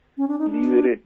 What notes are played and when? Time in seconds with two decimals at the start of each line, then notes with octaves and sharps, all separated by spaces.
0.17 C#4
0.28 D4
0.39 D#4
0.50 D4